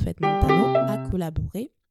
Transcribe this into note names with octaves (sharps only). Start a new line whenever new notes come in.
G3 G4 G5
C4
G4 G5
C3
E5
C3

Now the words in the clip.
Fett Montano a collaboré